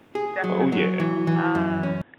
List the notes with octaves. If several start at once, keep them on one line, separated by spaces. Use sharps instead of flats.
G#4
F#3
F#3
E3
E3
F#2
C#4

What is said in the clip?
Definitely. Oh yeah. Uh,